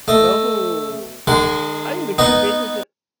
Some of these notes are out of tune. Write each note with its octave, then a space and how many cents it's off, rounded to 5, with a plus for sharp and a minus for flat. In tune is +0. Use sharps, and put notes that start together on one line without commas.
A3 +0 D#5 +0
D#3 -45 G#3 +0 C6 -35
B3 +0 D#4 +0 D#5 -15